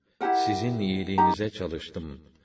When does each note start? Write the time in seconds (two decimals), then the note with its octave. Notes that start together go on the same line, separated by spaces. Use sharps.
0.21 E4 G4 A#4 F#5
1.18 D#4 G4 A#5